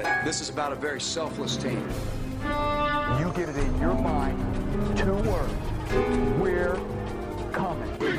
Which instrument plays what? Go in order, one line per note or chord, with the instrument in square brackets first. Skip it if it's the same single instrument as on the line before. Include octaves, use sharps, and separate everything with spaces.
[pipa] F#4 G4 F#5 G#5
[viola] D4
[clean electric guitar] B2 A#3 C4 E5 A5
G2 C4 F#4
G#3 G4 G#4 D5
[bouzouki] G#3 B3 G4 A4